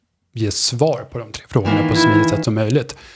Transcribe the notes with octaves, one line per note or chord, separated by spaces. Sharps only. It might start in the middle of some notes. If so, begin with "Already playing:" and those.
D#3 E3 A#3
E4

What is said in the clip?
ge svar på de tre frågorna på så smidigt sätt som möjligt.